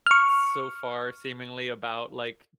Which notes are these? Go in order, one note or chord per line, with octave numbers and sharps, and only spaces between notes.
C#6 F6